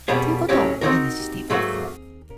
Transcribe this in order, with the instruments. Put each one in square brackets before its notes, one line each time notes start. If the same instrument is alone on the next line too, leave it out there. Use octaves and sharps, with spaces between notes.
[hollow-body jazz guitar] B1 F2 B2 G3 B3 G#4
D2 A2 F#3 C#4 G4
C4 C#4 D#4 F#4 A#4
G#2 F#3 A3 A#3 F#4